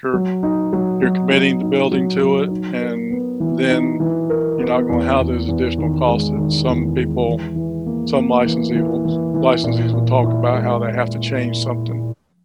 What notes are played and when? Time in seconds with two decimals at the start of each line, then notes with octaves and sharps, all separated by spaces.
0.14 F#3
0.43 D#4
0.73 F#3
1.03 F#3
1.32 F#3
1.62 D#4
1.92 F#3
2.22 F#3
2.51 D#4
2.81 A#4
3.10 B3
3.40 E3
3.70 D#4
4.00 E3
4.30 A#4
4.59 B3
4.89 E2
5.18 E2
5.48 E2
5.78 D#3
6.07 G#3
6.37 D#3
6.67 E2
6.96 G#3
7.26 E3
7.56 E3
7.86 A#3
8.16 A#3
8.45 E3
8.75 E3
9.05 E3
9.34 E3
9.64 A#2
9.93 A#2
10.23 E4
10.53 G#3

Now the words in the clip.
You're you're committing the building to it, and then you're not going to have those additional costs that some people, some licensees will licensees will talk about how they have to change something,